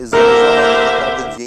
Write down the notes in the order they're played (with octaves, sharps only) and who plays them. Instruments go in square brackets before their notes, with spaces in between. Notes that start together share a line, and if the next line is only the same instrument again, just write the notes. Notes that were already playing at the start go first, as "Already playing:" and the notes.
[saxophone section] D3 E4 G4 [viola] A#3 C5 [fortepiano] A#4 [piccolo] E5